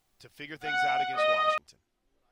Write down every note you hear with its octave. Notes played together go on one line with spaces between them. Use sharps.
F#5
D#5